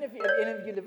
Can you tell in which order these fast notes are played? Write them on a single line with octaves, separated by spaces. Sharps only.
A#4 D5 C#5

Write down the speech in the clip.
know if any of you live